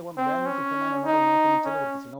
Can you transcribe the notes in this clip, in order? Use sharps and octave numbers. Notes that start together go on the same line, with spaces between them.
C4
C#4
D#4
C#4